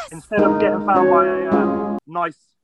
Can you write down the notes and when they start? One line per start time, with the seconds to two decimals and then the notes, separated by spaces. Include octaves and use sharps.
0.38 G#3 D#4 A#4
0.95 C#4 F#4 C#5
1.52 G#3 C#4 F4 G#4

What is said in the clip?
instead of getting found by a uh, nice